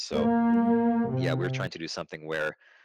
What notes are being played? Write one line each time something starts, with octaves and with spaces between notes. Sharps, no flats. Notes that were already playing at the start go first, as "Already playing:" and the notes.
A#3
C3